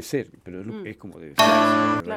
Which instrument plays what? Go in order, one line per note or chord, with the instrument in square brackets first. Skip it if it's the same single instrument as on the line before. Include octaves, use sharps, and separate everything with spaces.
[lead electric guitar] A2 [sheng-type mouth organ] D4 [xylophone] E5 A5 C#6